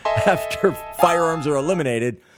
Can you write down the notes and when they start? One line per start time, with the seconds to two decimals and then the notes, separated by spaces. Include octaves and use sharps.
0.05 A4 D#5 E5 G#5 A5 C6
0.99 F5 G#5 A5 D#6 E6